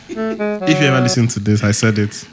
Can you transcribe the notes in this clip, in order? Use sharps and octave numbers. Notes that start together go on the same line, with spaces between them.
A3
G#3
F#3